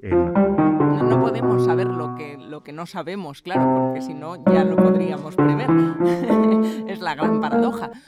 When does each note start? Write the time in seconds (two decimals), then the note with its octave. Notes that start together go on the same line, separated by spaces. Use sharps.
0.11 F3
0.35 G3
0.58 D#3
0.80 D3
1.01 B2
1.11 C3
1.42 B2
3.55 C3
4.47 F#3
4.78 F#3
5.38 D3
5.68 E3
6.00 F3
6.30 A3
7.22 A3
7.52 A#3